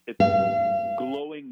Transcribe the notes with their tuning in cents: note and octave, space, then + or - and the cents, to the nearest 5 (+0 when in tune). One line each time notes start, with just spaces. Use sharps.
F5 -40